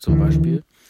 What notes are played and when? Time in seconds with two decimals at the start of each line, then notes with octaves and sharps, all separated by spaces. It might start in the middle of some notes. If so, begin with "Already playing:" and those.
0.08 D2 D3 E3